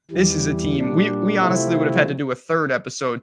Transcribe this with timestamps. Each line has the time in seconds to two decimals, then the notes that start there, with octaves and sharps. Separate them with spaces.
0.11 E2 E3 G3
0.76 A#2 G3 D4
1.42 C3 F3 A3 C4 E4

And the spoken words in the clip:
This is a team we we honestly would have had to do a third episode